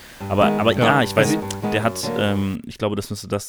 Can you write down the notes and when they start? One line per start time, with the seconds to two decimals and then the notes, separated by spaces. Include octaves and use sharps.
0.20 G2
0.41 D#3 G#3 B3 D#4
0.61 G2
0.81 D#3 G#3 B3 D#4
1.02 G2
1.22 D#3 G#3 B3 D#4
1.42 G2
1.62 D#3 G#3 B3 D#4
1.83 F#2
2.03 D3 F#3 A#3
2.24 F#2